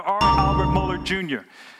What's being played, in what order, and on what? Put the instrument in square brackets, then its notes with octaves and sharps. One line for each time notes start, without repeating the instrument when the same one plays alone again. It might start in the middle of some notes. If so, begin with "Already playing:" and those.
[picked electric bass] F1 C2 D3 [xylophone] A#5 D6